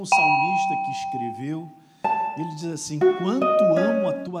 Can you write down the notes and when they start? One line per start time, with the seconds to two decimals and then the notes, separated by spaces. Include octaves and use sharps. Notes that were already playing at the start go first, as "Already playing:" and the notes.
0.12 G5
2.04 A5
3.01 F#4
3.42 D#5
3.76 C#4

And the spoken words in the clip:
o salmista que escreveu, ele diz assim: Quanto amo a tua